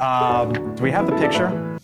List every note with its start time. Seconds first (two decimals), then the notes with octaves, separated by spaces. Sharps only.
0.21 A4
0.29 E2 D4 F#4
0.47 D3 F#3
0.65 A2
0.82 E3
0.99 F#2 B3 E4
1.11 E4 A4
1.17 D3 F#3
1.23 A4 D5
1.35 A2 B4 E5
1.52 E3